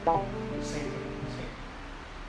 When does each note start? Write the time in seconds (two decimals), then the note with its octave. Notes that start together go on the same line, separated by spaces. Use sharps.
0.07 E3
0.14 B2 G3
0.32 A3
0.51 D4
0.69 D4
0.85 G4
1.03 D4
1.22 B2